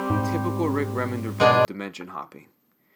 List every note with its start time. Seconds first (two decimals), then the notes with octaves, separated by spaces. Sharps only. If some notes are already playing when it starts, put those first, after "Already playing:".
Already playing: G3 C4 G4
0.10 G#2
1.40 B2 G#3 D4 G#4